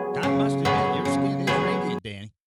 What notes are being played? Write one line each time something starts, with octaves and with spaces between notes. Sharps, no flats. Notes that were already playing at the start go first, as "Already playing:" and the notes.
Already playing: F#3 B3 G#4
C#3
F#3 B3 G#4
C#3
F#3 B3 G#4